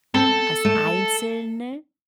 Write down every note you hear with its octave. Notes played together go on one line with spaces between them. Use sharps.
C4 A4
A3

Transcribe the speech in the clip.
als einzelne